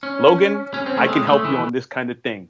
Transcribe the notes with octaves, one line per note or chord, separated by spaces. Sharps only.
C#4
C#4
C4
A3
G#3
A3
E3